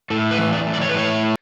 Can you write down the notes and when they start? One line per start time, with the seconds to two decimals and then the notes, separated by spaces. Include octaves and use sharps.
0.10 A2 A4
0.31 B4
0.38 E3
0.53 D5
0.67 A2
0.74 D5
0.81 C#5
0.89 B4
0.94 A2 C#5